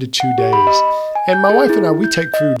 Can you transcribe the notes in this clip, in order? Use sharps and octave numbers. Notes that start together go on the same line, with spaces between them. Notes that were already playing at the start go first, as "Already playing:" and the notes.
F#5
G4
B5
D#5
G#5
G6
G#4
E4
G6
D#5